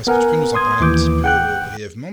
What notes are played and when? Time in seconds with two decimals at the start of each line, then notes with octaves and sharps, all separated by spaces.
0.07 B3 A#4 F#5 G#5
0.54 C6 D#6 G#6
0.80 D#2 E3 D6 G6
1.24 F#5 G5 F#6